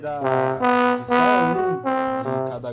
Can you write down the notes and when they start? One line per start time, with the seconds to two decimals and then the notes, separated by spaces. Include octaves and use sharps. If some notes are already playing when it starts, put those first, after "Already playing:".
0.22 C3
0.61 B3
1.10 B3
1.55 F#4
1.85 C4
2.25 C3